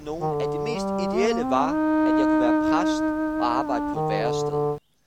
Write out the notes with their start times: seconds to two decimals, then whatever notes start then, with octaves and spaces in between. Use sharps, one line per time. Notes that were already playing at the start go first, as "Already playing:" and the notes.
0.21 D#3
0.33 D3
0.75 G3
1.17 A#3
1.44 C4
1.72 D#4
3.66 D4
3.95 D#3
4.22 D3
4.50 D3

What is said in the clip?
nogen, at det mest ideelle var, at jeg kunne være præst og arbejde på et værested.